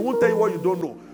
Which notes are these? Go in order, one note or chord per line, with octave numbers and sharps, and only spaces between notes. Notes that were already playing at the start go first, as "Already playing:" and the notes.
A#4
F3 A4 B4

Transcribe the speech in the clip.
He won't tell you what you don't know.